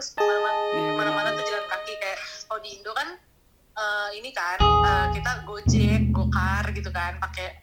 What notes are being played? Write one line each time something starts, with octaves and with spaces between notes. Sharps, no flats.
G#4 D#5 A5
A1 D#2 G#4
D#2 B2 G#3 A3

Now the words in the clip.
ke mana-mana Iya, ke mana-mana tuh jalan kaki. Kayak kalau di Indo kan eh, ini kan eh, kita gojek gokar gitu kan pakai